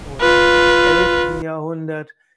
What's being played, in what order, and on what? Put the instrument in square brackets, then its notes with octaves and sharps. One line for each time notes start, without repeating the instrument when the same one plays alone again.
[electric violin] F4 B4